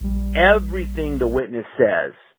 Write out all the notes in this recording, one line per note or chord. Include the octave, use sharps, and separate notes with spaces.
A#1 G3